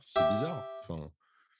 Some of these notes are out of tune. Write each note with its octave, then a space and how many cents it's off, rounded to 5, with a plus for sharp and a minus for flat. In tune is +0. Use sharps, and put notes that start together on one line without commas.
G4 +0 E5 +0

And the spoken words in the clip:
C'est bizarre. Enfin,